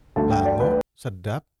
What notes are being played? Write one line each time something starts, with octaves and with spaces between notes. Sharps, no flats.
D2 D3 A3 A5
G5
D5
B4